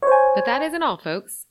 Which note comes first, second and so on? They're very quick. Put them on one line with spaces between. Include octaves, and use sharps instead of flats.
C#5 C5 G#5